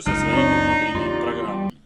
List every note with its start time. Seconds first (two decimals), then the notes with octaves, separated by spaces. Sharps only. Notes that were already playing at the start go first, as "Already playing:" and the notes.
0.06 F#1 C#2 C#3 D#4 F6
0.33 C4 D4 C#5 D5 A#5
0.95 E2 F4 G4 D5 A#5
1.48 G3